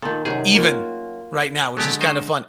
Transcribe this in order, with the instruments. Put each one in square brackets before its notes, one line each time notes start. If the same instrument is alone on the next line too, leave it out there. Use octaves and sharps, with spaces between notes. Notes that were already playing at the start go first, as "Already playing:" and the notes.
[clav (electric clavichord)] A#2 [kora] D#3 A4
[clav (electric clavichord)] F#2 G#4 [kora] C3 D#3
[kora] A#3 F4 F#4
[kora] D3 G#3 A4 [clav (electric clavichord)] F#3 B3 G4
[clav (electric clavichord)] D#3 C5 D#5